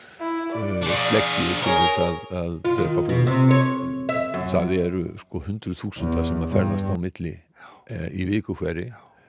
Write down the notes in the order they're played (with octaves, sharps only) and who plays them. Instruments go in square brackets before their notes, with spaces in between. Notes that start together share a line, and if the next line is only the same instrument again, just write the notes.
[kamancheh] E4
D5
[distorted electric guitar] D4 G#4
[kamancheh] G#4 C#5 [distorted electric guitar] A#4
[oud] F4
D#3
B2
C3
C#5
E5
F#2
[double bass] E2
G2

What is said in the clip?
uh, sleggju til þess að, að drepa flugu. Það eru sko hundruð þúsunda sem að ferðast á milli uh, í viku hverri.